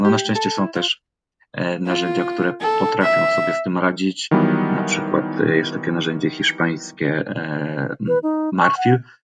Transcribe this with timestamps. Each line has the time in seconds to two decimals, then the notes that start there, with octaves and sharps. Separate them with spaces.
0.05 G4
0.35 A4
0.57 E4
0.75 F4
1.86 F4
2.61 A4
3.02 E5
4.31 D#3 E3 F#3 G3 B3
8.08 B4
8.23 D#4
8.60 C#6
8.77 F#5